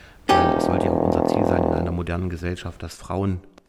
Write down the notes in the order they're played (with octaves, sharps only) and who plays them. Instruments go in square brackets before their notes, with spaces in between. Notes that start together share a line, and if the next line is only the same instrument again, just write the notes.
[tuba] E1 [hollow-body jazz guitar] C#4 D#4 G4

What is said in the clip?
weil es sollte ja auch unser Ziel sein in einer modernen Gesellschaft, dass Frauen